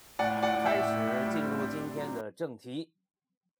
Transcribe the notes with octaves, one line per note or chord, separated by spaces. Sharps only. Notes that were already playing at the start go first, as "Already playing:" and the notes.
A2 D5 F#5
A2
D5 F#5
A2
E5 G5
A2
A2
A2
G3
C4
D4
D4
F#3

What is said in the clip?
开始进入今天的正题，